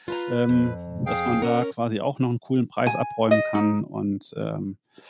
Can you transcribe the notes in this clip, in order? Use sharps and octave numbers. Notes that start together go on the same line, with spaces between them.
F4 B4 A5 A#5
F2
G#4 F5 G5
C#4 A#4 F#5
G#5
D#5
D#4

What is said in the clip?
ähm, dass man da quasi auch noch einen coolen Preis abräumen kann. Und ähm,